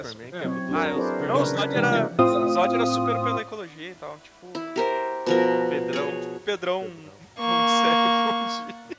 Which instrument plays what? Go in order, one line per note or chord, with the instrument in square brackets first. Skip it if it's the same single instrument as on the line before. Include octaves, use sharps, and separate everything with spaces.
[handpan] F#3 C4 E4 C#5
D4 F#4 A#4
C4 E4 G#4 B4 C5 D5
C#3 D4 A#4 B4 C#5
C3 E3 G#3 D#4 G4 D5
A3 D4 F4 A#4 E5
[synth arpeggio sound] A2 C4 F4 D#6
[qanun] E4
G4 A#4 C5
B2 F3 A#4
G#4 C#5
[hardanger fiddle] A#3 C#6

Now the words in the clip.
isso. Superman É. quebra do Ah, é o Zod. Superman. Não, o Zod era, Superman o Zod era super pela ecologia e tal. Tipo, Pedrão. Pedrão, Pedrão. pão de sé, pão de